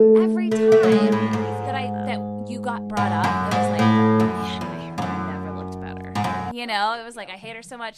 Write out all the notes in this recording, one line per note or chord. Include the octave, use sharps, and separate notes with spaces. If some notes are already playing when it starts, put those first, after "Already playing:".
Already playing: A3
A3
A3
F#3
G#3
A2
G#2
G#2
F#2
G#2
A2
F#2
E2
G#2
F#2
G#2
F#2